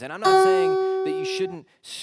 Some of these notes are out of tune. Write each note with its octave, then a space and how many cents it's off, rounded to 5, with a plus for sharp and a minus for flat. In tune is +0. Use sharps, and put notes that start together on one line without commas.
F#4 +45